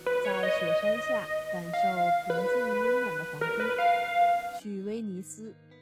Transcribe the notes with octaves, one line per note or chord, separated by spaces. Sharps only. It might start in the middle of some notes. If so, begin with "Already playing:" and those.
B4
C#5
D#5
F5
B4
A#4
B4
F5